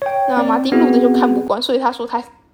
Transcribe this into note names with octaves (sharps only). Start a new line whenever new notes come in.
C#5 G5
C4 D5
B3 C4 F#4 G#4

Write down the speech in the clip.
那马丁路德就看不惯，所以他说他，